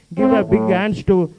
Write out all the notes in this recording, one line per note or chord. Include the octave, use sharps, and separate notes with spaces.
A2 C4
A2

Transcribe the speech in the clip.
Give a big hands to